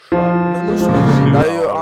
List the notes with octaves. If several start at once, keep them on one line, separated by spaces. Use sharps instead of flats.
F3
G#3
F3
A#2
C#3
A#2